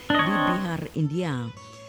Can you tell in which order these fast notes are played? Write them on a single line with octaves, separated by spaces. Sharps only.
D4 D#5 C#5 C4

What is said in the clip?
di Bihar, India.